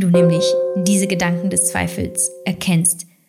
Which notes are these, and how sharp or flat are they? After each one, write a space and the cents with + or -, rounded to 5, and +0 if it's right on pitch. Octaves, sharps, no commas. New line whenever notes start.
F#4 +0 C5 +0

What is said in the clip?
du nämlich diese Gedanken des Zweifels erkennst